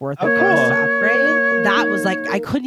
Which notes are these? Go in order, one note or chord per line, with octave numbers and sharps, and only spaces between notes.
A#3 C#5
A#3
A#4
A#3
A#3
A#3
D#4
A#4
A#4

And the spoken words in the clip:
worth Oh, it for us to upgrade. That was like, I couldn't